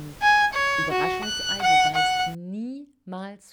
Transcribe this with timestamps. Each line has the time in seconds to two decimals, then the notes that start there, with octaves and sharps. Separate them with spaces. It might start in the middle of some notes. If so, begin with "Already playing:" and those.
0.22 G#5
0.54 C#5
0.92 F#4
1.24 F#6
1.62 F#5
1.95 F#5